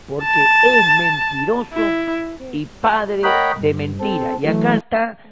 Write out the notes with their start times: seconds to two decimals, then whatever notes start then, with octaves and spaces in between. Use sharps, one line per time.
0.24 A5
1.73 E4
3.24 A#4 C#5 D#5 F#5 G5 B5
3.57 G2
4.00 C4 A4
4.44 E3 F#3 A3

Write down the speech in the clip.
porque es mentiroso y padre de mentira. Y acá está